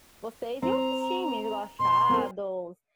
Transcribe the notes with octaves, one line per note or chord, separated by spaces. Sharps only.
C4 A#5
B2 C6
B3 C4 A#4